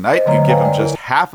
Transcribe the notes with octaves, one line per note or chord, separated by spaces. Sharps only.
C5 D#5
D3 F#3 A3 C#5 D#5 A#5
B4 C#5 F5 G5 G#5 A#5
D5
E4 A#4 C#5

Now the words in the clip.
night. You give them just half